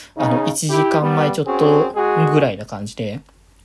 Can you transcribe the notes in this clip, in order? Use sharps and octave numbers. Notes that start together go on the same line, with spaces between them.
C#3 D#4
E4 G4
G3 B3
C4 C#4 F#4 G#4
G#3 F#4 G#4